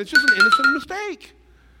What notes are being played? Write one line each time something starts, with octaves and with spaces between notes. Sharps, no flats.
F#6
F#6
F6
E6
F6